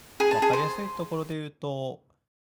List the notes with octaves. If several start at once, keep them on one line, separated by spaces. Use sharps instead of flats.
G#4
A5
G#4
C5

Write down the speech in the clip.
わかりやすいところで言うと、